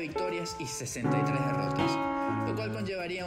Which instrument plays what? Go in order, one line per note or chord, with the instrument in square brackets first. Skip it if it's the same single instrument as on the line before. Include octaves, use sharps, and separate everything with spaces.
[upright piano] A4
[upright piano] B2 D3 [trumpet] C#4
[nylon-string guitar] D#4 E4 G#5
[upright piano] A2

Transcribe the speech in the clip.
victorias y 63 derrotas, lo cual conllevaría